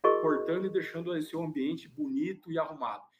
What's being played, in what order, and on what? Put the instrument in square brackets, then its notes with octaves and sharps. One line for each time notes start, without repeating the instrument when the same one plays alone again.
[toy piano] E4 F#4 G#4 A#4 D#5 C#6